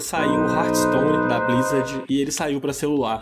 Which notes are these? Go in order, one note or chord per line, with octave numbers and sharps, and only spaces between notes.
B1 D#4 B4 C5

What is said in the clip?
saiu o Hearthstone da Blizzard e ele saiu para celular.